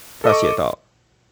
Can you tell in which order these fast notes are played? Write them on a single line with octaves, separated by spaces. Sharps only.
A4 D#5 D6 C#6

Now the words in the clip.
他写道